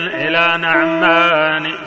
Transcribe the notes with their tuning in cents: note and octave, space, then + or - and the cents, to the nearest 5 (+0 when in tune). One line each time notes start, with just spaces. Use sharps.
E4 -25
E4 -15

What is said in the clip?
إلى نعمان.